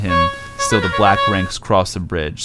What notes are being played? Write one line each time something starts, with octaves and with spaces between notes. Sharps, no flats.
C#5
C#5
B4
A#4
C#5
C#5
C#5